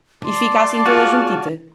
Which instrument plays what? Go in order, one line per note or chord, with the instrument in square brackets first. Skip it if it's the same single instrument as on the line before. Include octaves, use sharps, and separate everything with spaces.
[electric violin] D5 A5 [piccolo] C6
[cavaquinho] F4 G#4 C#5 [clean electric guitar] F#4 [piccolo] F6